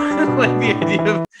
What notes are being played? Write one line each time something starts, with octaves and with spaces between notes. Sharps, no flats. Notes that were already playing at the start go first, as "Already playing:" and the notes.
Already playing: D4
G3
B2
B2
A2
E3
E3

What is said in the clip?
like the idea of